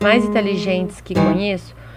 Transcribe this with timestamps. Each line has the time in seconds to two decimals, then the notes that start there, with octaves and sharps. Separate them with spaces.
0.01 G#3
1.15 D#3 E3 G3